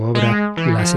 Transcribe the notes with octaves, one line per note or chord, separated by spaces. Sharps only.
G#3
E3
F3